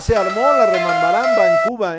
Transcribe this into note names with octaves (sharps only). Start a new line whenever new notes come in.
E5
E5
F4
F5
E5